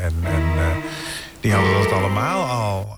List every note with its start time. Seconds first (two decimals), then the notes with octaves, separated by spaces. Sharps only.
0.23 D#3 E4
1.49 E3 F#3 G#3 G4 A4 A#4
1.97 C4